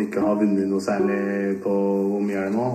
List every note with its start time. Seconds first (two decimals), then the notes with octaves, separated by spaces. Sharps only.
0.22 D#4
0.99 F#4